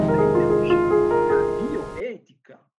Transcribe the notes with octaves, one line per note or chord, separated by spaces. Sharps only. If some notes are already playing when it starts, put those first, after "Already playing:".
Already playing: F2 C3 D#3 G#3 D#5
A#4
G#4
F4
G#4
F4
G#4
A#4
G#4